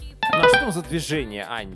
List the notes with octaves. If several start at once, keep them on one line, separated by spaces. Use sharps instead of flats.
A5
D#5
B4
G5